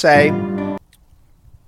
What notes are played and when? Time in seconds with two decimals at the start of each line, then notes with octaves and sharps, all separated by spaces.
0.14 A1 G2 G3 F4
0.58 D4